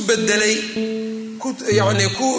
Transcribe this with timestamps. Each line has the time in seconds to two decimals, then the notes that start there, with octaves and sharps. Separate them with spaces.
0.17 A3
0.76 A3
1.72 A2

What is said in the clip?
bedelay yani ku